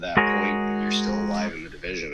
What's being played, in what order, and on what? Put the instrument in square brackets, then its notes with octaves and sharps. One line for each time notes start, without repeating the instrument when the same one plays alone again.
[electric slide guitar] G#3 F#4 G#4 A#4 C#5